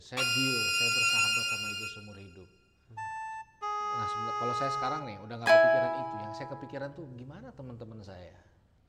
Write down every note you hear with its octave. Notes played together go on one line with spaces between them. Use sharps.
F6 D#7
A5
G#4
E4 F#4 G#5 B5